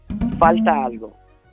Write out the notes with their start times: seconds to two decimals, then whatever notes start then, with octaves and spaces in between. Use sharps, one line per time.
0.10 G#3
0.21 A#3
0.32 B3
0.43 A3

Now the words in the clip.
falta algo,